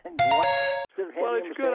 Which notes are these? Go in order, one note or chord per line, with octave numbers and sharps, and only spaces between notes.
F5
A#5
C#5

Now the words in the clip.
why well, it's good.